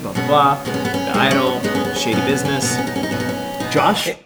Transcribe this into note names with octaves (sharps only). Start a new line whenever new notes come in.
B2 G#3 B3 C#4
B2 G#3 B3 D#4
C#4
B3
C#4
B2 G#3 B3 D#4
C#4
B3
B2 G#3 B3 D#4
C#4
B3
C#4
B2 B3 C#4
B3
C#4
B2 B3 C#4
D#4
C#4
D#4
C#4
D#4
B2 B3 C#4
D#4
C#4
B2 B3 D#4
B4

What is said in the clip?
blah blah blah. The idol, shady business. Josh